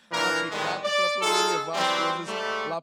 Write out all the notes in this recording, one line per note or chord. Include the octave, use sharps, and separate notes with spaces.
A#2 E3 D4 A#4
A2 D#3 G3 G#3 B3
D5
D#4 F4 G#4 A4
E3 F#3 G3 C4
G#2 G3 A3